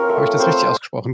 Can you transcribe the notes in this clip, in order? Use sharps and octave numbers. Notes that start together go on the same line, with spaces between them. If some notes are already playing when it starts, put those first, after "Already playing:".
Already playing: C4 F4 A#4 C#5
A3
C4 C5